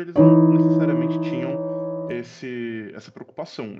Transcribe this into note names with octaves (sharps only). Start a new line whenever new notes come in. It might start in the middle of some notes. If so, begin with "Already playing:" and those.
E3 D#4 C#5